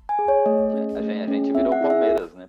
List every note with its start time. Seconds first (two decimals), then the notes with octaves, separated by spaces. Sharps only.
0.09 G#5
0.19 G#4
0.28 C#5
0.46 A3 D#5
0.73 C#4 G#4
1.00 A3
1.28 C#4 G#4
1.55 C4 E5
1.72 F#5
1.81 E4 G#4
1.90 E5